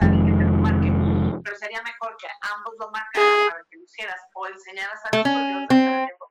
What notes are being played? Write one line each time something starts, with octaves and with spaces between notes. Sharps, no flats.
F1 F2 D#3 G#3
G#4
A3
C#4
C4